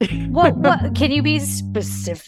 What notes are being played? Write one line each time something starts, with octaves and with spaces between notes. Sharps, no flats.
G#1 E3 C#4
G2 D#3 E3 D4
A#2 E3 F#3 B3
F1 F#2 A3 A#3
A2 A3
G2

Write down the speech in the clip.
What, what, can you be specific?